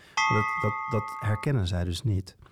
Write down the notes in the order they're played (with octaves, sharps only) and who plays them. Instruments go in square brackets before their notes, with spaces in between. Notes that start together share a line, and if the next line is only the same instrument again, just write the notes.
[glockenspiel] A5 C#6 D#6 B6 C7